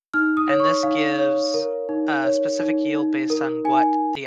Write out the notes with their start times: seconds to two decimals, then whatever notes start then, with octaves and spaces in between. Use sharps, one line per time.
0.14 D#4 F6
0.37 D#6
0.49 C#5
0.60 C#6
0.83 D#4 F5
1.19 C#5
1.54 A#4
1.89 D#4
2.24 C#5
2.59 D#4
2.95 D#4
3.30 A#4
3.65 D#4 G#5